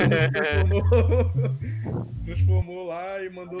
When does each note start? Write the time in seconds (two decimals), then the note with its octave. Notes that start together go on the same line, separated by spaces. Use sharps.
0.03 C3
0.18 C3
0.31 D4
0.52 F2
0.80 F2
1.35 C3
1.61 A2
1.91 A#2
2.16 A1
2.35 F#2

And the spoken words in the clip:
transformou, transformou lá e mandou.